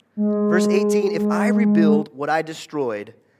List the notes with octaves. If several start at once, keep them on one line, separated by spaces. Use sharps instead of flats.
G#3
G#3